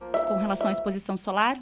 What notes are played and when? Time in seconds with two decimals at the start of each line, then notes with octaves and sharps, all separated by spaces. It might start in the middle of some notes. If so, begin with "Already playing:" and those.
Already playing: F3 A#3
0.14 E5
0.61 E5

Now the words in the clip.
com relação à exposição solar?